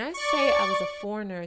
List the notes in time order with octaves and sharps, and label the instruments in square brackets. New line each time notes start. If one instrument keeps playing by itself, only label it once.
[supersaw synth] D5 C#6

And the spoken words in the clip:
I say I was a foreigner